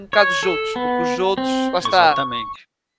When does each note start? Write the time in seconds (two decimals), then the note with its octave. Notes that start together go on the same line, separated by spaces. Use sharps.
0.13 C#5
0.43 A4
0.76 B3
1.38 C4
1.85 C#6